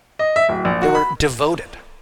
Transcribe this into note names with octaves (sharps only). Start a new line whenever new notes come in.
D#5
E5
D1
A#1
F#4
B5